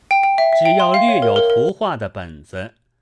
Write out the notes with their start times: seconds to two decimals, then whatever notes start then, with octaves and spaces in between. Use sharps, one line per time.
0.11 G5
0.23 G5
0.38 E5
0.53 E5
0.65 G5
0.80 C6
0.94 F5
1.08 C#5
1.22 A#4
1.36 A#4
1.50 A#4